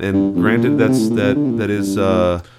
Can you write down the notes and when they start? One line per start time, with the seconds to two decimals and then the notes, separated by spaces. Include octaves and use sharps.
0.13 G2
0.35 F2
0.45 A#2
0.56 A#2
0.67 D3
0.77 C3
0.88 C3
0.99 A2
1.10 A#2
1.21 C3
1.35 D3
1.45 C3
1.50 A#2
1.76 G2
1.86 G2
1.97 A2
2.07 A2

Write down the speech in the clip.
and granted, that's that that is uh,